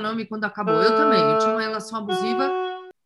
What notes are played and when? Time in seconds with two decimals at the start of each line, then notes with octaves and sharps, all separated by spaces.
0.67 A3
2.09 F#4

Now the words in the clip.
nome quando acabou. Eu também. Eu tive uma relação abusiva